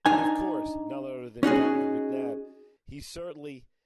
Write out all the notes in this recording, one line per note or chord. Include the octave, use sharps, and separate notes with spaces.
D4 D#4 G#5
C#4 D#4 F#4 G#4